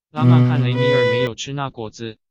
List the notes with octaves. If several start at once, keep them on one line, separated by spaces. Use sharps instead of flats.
B2
B4